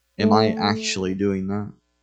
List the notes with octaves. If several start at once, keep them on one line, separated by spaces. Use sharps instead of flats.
A3